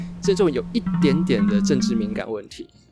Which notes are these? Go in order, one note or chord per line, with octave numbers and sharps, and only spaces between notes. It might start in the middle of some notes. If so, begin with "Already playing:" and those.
Already playing: F3
F3
F#3
F3
F#3
G#3
G3
A3